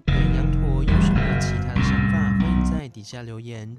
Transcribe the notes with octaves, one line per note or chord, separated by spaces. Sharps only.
F1 D#3
D1 A1 G3
F#1 F#2 B2
C2 F#2 A2
B1